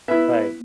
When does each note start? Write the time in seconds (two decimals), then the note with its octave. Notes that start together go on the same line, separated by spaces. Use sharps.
0.08 B3 E4 E5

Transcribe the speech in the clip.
Right.